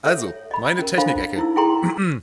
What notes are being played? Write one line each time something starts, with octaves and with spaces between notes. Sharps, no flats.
A4 C#5 E5
D#5 B5
C#4 A#4
D4 A4 C5 D#5 F5 B5
D#4 E4 E6
E4 G#4 A4 G5 A#5 C6